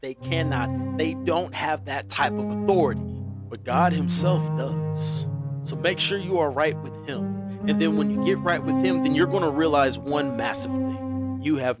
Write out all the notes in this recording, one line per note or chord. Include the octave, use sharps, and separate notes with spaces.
F2 C3 C4
G2
G2
G2
G#2 G#3
F2 C3
G2
G2 F3
G#2 D#3
G#2 D#3
G#2 C#3
G2 D#3
G2
G#2 D#3
G#2 G3
G2 G#3
F2 C#3 C4
G#2 C4
F2 C#3 C#4
F2 C3
G#2 C#4
G2 C4
G2